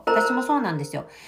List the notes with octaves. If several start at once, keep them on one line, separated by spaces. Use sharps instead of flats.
A#4 C5 A#5